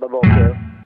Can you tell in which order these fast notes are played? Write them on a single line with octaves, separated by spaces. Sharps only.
F#3 A2 E2 E3